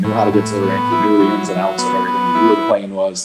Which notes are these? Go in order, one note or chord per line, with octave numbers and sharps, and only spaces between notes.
A2
A2
B3
E4
F#3
F#3
B3
B3
E4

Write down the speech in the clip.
knew how to get to the rink, you knew the ins and outs of everything, you knew where the plane was.